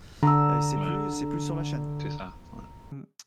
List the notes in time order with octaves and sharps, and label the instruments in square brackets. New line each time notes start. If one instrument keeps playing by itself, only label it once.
[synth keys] D3 [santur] A#5 E6